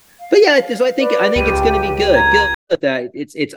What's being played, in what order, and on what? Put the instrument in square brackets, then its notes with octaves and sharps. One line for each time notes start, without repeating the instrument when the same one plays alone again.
[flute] F5
[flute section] B4 [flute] D5
[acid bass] C#2 [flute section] G4 [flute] G5 [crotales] D#7
[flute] F4 [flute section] A#5 [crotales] G#6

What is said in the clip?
But yeah, so I think I think it's going to be good. Good that it's it's.